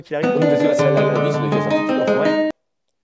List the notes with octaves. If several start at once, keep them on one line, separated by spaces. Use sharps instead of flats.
B3
D4
D4
D3
G#3
D3
D3
G#3
D#4
C4
G#3
D#4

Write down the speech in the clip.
qu'il arrive. quoi Parce que la, la- la vie, ce n'est qu'incertitude, en fait. Ouais.